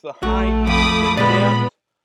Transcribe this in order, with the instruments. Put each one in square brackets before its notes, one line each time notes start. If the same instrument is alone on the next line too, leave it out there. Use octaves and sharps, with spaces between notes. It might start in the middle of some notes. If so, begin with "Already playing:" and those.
[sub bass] A#1 [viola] A3 [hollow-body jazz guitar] F#4
[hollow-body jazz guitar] F2 [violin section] B5 D6 D#6
[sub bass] A#2 [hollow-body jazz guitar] G#3 D5 [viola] B3 [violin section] B5